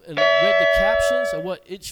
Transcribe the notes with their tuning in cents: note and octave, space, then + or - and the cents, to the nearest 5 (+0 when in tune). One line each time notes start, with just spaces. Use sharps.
C#5 +45 E5 +0